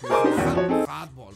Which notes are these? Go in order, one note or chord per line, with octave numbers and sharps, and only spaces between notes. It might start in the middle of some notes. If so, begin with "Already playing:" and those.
G#4 A#4 C5 D#5 G#5 D6
D4 D#4 G4 C5 D#5
B1 E2 D#3 C#4 F#4
F3 F#4 C#5
C4 D#4 G#4 A4